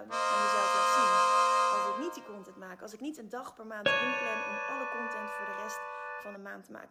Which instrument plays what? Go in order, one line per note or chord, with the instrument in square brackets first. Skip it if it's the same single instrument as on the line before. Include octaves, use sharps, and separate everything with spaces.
[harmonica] A#3 C5 D#5
[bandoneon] B4 D5 A5 [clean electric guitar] C#5 [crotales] C#6 D#7 E7